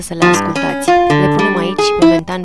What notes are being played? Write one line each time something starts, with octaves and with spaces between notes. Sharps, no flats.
F3
G2
C#4
F4
D3
G3
G#4
E4